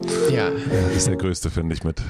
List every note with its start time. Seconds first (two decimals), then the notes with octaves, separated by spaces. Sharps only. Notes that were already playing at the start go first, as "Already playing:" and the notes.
Already playing: C3 F3 A3
0.10 A4
0.20 A#4
0.30 C#3 A4
0.70 F#3 A#3 C#4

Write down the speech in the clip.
Ja. Äh, ist der größte, finde ich mit.